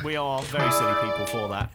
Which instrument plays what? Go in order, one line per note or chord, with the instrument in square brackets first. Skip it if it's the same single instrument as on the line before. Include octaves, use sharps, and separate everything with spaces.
[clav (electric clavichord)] E4 G#4 [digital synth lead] D5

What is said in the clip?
we are very silly people for that.